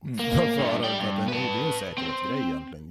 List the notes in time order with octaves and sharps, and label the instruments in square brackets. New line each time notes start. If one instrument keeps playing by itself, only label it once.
[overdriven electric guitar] A#3
G2 A3
G3 G5
G2
B4 A5
C4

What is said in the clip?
För föraren, för att den är, det är ju en säkerhetsgrej egentligen.